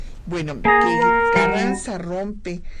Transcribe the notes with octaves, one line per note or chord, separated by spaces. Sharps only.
A#3 G#4 A#5
A#4
G3 F#4